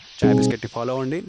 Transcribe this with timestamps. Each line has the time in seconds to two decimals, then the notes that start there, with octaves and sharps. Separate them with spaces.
0.23 B2 G3 C4 D#4 G#4